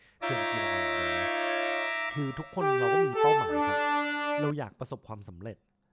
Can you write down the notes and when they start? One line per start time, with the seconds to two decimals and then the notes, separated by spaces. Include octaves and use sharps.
0.22 D#4 F4 C#5 E5 A#5 D6
2.61 G4
3.15 A4
3.50 D4